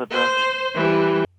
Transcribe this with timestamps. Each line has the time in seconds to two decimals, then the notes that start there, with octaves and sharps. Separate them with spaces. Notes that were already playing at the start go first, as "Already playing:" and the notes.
0.10 C5
0.75 E3 G3